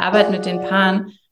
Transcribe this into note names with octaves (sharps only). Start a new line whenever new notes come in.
F4 G#4 D5 D#5 F#5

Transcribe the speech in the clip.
Arbeit mit den Paaren